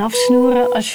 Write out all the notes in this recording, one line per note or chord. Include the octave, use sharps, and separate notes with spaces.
B4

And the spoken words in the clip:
afsnoeren als